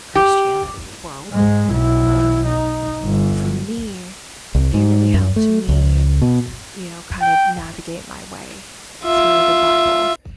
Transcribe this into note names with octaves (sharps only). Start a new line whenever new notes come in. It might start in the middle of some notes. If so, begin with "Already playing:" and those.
G4
G#2 G#3
B1 E4
D#4
G1
C2
G#2
F#2
A3
C#2
B2
G5
F4 E5